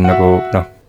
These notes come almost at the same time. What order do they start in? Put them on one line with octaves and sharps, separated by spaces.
F#5 F#4 E5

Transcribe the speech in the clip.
on nagu noh,